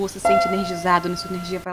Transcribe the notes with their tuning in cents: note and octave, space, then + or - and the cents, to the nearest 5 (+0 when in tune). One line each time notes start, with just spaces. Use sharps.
F5 -45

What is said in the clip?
você se sente energizado, e sua energia vai